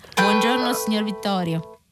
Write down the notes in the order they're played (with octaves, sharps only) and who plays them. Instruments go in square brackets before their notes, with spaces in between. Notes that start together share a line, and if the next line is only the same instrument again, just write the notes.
[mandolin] A3 B4 G5